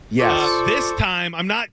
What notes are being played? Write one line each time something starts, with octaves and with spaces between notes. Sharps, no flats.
F4 A4 C5 D5 C#6